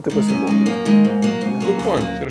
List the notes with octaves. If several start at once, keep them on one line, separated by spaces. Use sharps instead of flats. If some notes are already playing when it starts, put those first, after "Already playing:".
D#3 G#3
F#2 C#4
D#3 G#3
F#2 A#3
D#3 G#3
G#2
F#3 A#3
G#2 C#4
F#3 A#3
C#3
F#3 A#3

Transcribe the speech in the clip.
tai pasimokyti. Ne? Good point. Ir